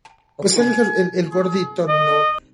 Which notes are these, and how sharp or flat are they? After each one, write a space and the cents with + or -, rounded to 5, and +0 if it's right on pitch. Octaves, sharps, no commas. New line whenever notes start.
G#5 +30
G#4 +35
D#5 -20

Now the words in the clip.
Pues el, el- el gordito no,